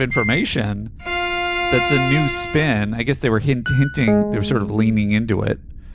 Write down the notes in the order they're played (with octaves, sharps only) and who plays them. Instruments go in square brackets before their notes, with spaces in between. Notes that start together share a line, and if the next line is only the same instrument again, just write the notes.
[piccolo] C7
[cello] F4 F5
[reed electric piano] F#6
G#3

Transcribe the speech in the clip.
information." That's a new spin. I guess they were hint- hinting, they were sort of leaning into it